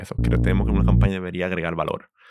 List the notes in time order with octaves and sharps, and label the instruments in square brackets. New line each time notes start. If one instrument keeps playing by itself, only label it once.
[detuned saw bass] A#1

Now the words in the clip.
eso. Creemos que una campaña debería agregar valor.